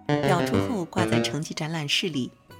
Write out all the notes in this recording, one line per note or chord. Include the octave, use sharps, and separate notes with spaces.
D3
C#3
C3
G2
A2
A#2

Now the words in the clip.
裱出后挂在成绩展览室里，